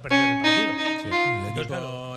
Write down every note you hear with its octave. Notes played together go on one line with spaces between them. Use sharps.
C#4
D#4
D#4
F4